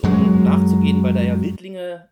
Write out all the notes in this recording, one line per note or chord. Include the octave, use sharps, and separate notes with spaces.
F#2 F#3 G#3